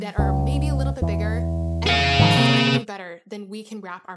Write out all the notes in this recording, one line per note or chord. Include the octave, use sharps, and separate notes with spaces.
C#2
E2
G#4 F5
G#2 D#3 F3
C3 A#3